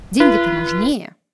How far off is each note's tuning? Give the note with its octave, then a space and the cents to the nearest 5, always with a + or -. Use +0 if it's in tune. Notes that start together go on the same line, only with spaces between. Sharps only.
F4 -45 B4 -20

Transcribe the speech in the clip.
Деньги-то нужнее.